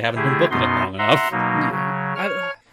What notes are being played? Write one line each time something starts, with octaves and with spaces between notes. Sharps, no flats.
D3 A3 E4 G4 G#4
F#2 B2 B3 D#4 C6
E5 F#5 A#5 C6
B2 F#3 A#3 D#4
C#3 F#3
C#5 F6